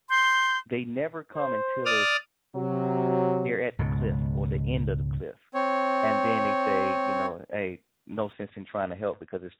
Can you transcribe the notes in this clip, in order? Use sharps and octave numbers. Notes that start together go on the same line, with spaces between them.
C6 G6
C5
D5 D#6 F6
C3 F#3
C#2 G#2 B2
C4 C#5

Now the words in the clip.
they never come until it's they're at the cliff or the end of the cliff, and then they say, you know, hey, no sense in trying to help because it's